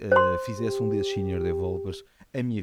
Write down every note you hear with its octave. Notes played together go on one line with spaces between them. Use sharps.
C5 C6
G4